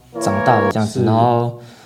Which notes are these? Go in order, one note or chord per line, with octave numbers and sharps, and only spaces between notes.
E3 A#3 E4 A#4 C#5